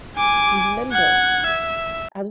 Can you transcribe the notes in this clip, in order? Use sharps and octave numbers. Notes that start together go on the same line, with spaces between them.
G#5 D6
F#5 G#6
E5